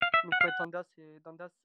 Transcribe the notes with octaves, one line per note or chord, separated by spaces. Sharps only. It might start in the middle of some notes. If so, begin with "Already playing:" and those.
F5
E5
F#5
F5
F#5